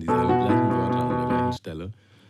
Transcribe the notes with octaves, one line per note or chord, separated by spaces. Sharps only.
B2 A4
B2 F#4
B2 E4
B2
B2
B2
B2